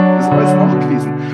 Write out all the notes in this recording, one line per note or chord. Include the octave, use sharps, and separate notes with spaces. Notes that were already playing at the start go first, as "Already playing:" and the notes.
Already playing: F#3 D4
D3
B2